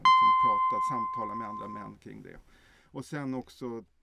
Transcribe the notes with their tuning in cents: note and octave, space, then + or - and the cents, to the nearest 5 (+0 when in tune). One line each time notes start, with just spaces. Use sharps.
C6 -15